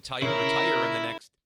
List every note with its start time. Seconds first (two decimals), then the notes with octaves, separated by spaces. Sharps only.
0.22 C#3 E4 A#4